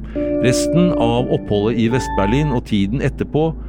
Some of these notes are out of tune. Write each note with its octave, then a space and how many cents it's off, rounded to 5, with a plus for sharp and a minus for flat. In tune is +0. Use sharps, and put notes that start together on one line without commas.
D4 +0 F4 +40 D5 +0
G3 -45 A4 +0
C#4 +35 G4 +0 A5 +0